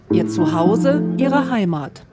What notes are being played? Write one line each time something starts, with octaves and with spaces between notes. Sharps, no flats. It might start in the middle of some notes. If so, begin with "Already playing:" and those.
A2
D#4
F3
A3
C4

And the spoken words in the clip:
Ihr Zuhause, ihre Heimat.